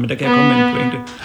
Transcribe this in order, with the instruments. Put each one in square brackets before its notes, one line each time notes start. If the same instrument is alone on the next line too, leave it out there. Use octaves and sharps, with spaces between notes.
[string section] B3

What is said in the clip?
Men der kan jeg komme med en pointe.